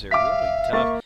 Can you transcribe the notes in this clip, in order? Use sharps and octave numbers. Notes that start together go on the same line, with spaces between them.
E5 F5 D6 B6
A#3 F5 C#6 A6